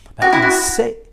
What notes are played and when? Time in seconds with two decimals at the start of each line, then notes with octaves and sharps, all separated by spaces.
0.22 F#4
0.33 E4
0.42 F#4